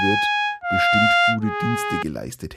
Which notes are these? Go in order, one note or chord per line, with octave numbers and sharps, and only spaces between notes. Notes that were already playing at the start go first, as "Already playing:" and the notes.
Already playing: G#5
F5
G#4